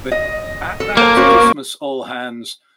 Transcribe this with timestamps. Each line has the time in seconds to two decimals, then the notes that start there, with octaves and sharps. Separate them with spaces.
0.12 D#5
0.80 A4
0.97 A#3 C5 A5
1.17 C#4 F#4 C5